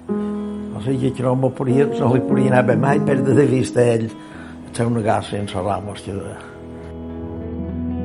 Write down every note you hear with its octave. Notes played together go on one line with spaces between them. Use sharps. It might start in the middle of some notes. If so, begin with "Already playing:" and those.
G#3
A#3
A#3
C#4
G#3
G#3
D#3
G#3
C#4
D#4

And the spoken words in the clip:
O sigui que no, podia, no li podia anar bé mai perdre de vista ell el seu negoci en Ramos. Que...